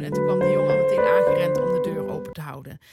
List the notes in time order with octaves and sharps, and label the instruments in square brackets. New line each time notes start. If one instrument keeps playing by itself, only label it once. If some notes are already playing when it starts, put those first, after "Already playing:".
Already playing: [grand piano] D3
F#3 B4
D3 C5
A3 C5
A3 B4 D5
D3 C5
B3 B4
G3
B3